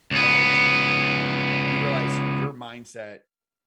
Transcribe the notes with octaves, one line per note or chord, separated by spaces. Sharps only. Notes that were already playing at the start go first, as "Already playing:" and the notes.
C#2 B3